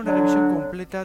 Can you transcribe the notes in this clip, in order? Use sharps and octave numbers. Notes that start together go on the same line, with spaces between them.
D3 F#3 D4